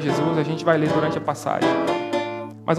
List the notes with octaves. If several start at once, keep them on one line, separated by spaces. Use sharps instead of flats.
F2 C#3 E3 G3 F4 A4
F2 C#3 E3 G3
F2 C#3 E3 G3 E4 G4
D4 F4
D4 F4